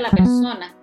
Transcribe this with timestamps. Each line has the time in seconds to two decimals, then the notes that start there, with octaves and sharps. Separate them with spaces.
0.13 G3
0.19 F#3
0.25 B3